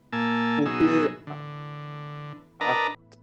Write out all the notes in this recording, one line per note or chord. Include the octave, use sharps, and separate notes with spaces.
A#2 A#3 G#5 A5 E6
B2 F#3 D#4 G#4 E6
D3
D4 A#4 B4 D#5 A5 A#5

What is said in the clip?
Porque a,